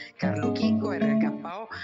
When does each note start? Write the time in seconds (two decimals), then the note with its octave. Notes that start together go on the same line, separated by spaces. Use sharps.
0.23 G#2 F#3
0.43 G#3 B3 C#4 G#4
0.62 G#2 A3
0.82 G#3 C#4 G#4
1.01 C#3 A3
1.22 G#3 D4